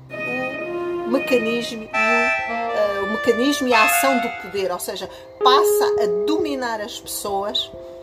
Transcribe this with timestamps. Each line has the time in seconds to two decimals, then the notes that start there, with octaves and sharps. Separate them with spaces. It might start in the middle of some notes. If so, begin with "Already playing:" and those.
0.12 D#5
0.63 F4
1.19 D#5
1.93 E5 G5 A5
2.48 A#3
2.68 D5
3.72 F5 G#5 A5 C#6 D#6 E6
3.92 F5 F#5
5.41 G#4